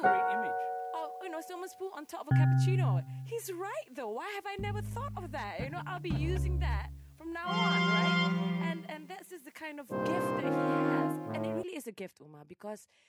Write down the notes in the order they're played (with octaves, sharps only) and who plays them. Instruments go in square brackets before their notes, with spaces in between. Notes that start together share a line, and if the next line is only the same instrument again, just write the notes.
[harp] A#4 C#5 F#5 F#6
[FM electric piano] C3
[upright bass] G#1
D3
C#2
[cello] F3 G3 [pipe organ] F5 C6
[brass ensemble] C2 G2 A#2 D#3 C5
D#3 C4 C#4 F4
A2